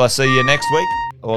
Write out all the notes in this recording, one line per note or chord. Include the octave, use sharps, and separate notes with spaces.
D6 A#6
A#5